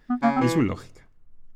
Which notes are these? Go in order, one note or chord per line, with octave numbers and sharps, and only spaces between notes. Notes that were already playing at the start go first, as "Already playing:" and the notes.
B3
C#3 A#3
C4
E3